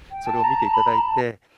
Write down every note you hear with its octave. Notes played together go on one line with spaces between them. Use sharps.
G5
A5
A#5
A5
B5
A#5
A5